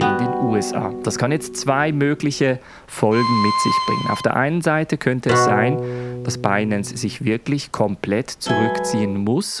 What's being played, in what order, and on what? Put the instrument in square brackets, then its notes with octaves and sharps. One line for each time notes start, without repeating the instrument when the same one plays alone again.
[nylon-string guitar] G3 F#4 G5 [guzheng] B3
[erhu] C6
[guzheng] B2 F#4
[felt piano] F#3 G#3 [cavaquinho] A4 E5 G#5 [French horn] B4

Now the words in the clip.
in den USA. Das kann jetzt zwei mögliche Folgen Folgen mit sich bringen. Auf der einen Seite könnte es sein, dass Binance sich wirklich komplett zurückziehen muss